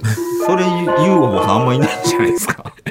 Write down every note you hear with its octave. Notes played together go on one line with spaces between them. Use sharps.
F4
A4 D#5 A5
F4
C5 D#5 A5 C6
D#4
A#4 D#5 A5 C#6
A#4
C#5 F#5
F4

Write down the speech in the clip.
それ言うお坊さんあんまいないじゃないですか